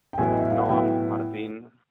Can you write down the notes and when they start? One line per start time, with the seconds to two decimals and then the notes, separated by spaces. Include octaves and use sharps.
0.13 G5
0.18 A1 A2 F#3 B3 E4 G#5
0.31 D#5
0.41 E5
0.50 F5
0.59 F#5
0.69 A2 F#3 B3 E4 G5